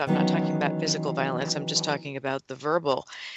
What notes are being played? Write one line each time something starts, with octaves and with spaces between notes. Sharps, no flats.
D#3 E3 F#3 B3 C#4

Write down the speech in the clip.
I'm not talking about physical violence, I'm just talking about the verbal,